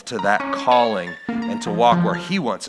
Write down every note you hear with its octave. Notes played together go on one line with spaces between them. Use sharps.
A#5
C#4
C#5
A6
A#3
A#5
F3
F3
F6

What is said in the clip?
to that calling and to walk where he wants